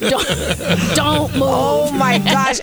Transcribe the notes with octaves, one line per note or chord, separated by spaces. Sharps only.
D2
G2 F3
A#1 F#2
E3
D3 G3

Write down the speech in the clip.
Don't, don't oh move. Oh my gosh.